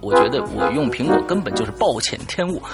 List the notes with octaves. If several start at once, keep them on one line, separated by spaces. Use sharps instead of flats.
C4 F4 G#4 B4
G#3
C4 F4 G#4 B4
B2
G3 A#3 D#4 F#4
B2
G3 A#3 D#4 F#4
B2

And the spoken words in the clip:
我觉得我用苹果根本就是暴殄天物。